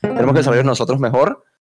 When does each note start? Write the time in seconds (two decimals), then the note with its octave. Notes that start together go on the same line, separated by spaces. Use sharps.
0.04 G#3
0.10 C4
0.16 A#3
0.22 D#3
0.28 C3